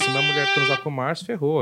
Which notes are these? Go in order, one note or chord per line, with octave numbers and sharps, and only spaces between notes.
G4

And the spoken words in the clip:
assim, minha mulher transar com o Márcio, ferrou.